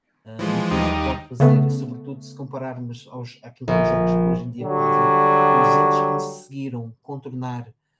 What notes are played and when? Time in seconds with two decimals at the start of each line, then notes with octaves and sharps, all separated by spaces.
0.39 E3 F3 G#3
0.71 D#2 G3 D#4
1.40 C#3 A3 B3
3.68 A#1
4.61 D3 F#3 G3